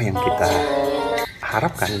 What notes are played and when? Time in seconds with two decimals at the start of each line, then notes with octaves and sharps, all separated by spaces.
0.15 B3
0.31 G#3
0.43 D3
0.67 C#3
0.85 D3
0.98 A#4
1.11 A#3